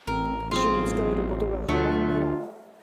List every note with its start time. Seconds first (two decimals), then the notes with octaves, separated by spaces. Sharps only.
0.07 A1 C4 A#4
0.51 B1 C4 F4 G#4
1.68 D2 B2 D3 F#3 A3 F4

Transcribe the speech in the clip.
主に仕えることが不満なら